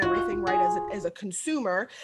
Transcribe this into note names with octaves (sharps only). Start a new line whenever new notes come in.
F4 F#4
F4
G#4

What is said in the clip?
everything right as a, as a consumer